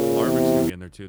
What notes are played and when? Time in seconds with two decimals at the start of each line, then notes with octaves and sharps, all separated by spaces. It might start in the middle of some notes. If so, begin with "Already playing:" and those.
Already playing: A#2 C#3
0.25 E2 C3